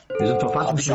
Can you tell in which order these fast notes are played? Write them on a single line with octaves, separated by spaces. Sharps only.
C5 A4 F#5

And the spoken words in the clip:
wir sind verfassungsmäßige...